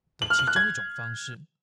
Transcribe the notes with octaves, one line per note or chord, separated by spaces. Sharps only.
F#7
F6
F#7
F#6
G#6